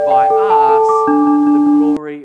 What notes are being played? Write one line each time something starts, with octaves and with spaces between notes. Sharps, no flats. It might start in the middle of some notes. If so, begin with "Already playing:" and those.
Already playing: A4 D5 G5
G5
A4
A5
A4
D6
D4
D4
D4
D4